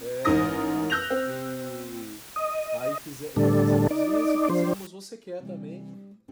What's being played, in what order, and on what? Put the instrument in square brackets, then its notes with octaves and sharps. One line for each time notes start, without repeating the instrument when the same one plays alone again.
[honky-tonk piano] A1 G#2 D#4 A#4 D#6 A#6
E6 F#6 G6 A#6 F7
C4
[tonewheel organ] D#5
A2 D3 G3 D4 A4
D#4 D5
F3 D4 C5